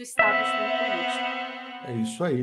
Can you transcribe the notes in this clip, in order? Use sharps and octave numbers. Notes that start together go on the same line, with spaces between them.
B3 C4 E5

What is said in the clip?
establishment político. É isso aí.